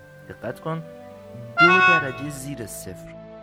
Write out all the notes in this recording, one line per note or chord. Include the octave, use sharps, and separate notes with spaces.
F5
F#4
F#4